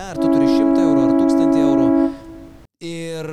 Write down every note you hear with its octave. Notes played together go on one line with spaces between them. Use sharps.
C#4 E4